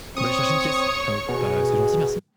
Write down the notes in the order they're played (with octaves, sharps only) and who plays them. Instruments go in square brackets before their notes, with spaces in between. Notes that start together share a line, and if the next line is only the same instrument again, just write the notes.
[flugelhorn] C4 [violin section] C#5 C#6 [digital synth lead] D#6
[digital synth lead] B2 [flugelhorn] G#4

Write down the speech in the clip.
bah, je cherche une pièce. J'étais en mode, bah, c'est gentil, merci.